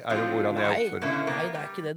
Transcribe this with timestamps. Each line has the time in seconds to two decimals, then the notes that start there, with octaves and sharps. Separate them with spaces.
0.10 F3 F#3 G#3 C4 D4 F4
0.65 F#5
1.02 B2 D3 A#3 C#4 E4
1.27 A#3 B3
1.55 G3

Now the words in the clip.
Er det hvordan jeg oppfører meg? Nei, det er ikke det.